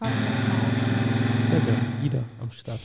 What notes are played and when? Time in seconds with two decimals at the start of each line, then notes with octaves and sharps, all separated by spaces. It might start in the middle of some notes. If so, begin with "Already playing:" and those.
0.05 A2 C3